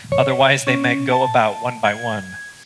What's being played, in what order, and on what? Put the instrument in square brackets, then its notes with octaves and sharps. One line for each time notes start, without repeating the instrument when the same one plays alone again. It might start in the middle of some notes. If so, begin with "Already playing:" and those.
[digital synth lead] C#5
C#4
A5
G#6